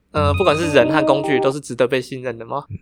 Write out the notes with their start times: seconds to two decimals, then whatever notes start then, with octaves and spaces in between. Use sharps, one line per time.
0.17 F#2
0.34 D#6
0.63 D4
0.81 D#4
1.24 G4